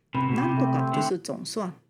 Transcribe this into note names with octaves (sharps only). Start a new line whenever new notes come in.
C3 B4
B2
G4
C3
A3
C4
D3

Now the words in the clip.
なんとか就是总算，